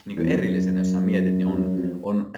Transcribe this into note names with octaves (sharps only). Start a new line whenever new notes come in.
E2
F2
F#2
G2
F#2
F2